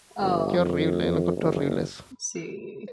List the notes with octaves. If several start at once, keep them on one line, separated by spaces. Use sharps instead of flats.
G1
F2
F#1